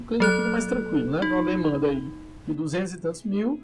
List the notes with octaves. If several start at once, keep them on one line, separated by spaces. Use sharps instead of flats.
F#3 A4 F#6
D#4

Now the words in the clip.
O cliente já fica mais tranquilo, né? Uma demanda aí de 200 e tantos mil.